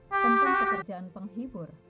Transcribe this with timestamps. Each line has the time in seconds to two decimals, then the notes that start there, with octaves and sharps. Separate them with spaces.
0.12 G4
0.36 G4
0.45 F#4
0.55 G4
0.65 G4